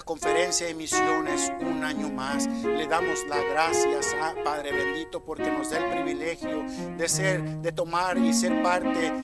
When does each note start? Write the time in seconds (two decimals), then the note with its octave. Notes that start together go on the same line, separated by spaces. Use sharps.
0.23 F4 G#4
0.92 D#4 F#4
1.26 C#4 F4
1.61 C4 D#4
1.95 G#3 C4
2.29 A#3 C#4
2.64 F4 G#4
2.98 F#4 A#4
3.33 F#4 A#4
3.67 F4 G#4
4.01 F#4 A#4
4.36 F4 G#4
4.71 F#4 A#4
5.39 D#4 F#4
5.73 C#4 F4
6.42 C4 D#4
6.77 F3
7.11 D#3
8.14 A#3 C#4
8.48 C4 D#4
8.83 C4 D#4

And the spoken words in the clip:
conferencia de misiones un año más. Le damos las gracias a Padre bendito porque nos da el privilegio de ser, de tomar y ser parte